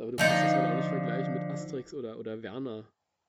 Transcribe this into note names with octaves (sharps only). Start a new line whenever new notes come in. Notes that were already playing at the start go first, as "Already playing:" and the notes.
D3 F3 D#4